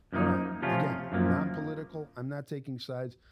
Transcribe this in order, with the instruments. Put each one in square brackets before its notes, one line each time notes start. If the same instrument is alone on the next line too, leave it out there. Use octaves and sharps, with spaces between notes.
[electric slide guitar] F#2 F3 A#3 D#4
C3 F3 A3 C#4 F4
F#2 F3 A#3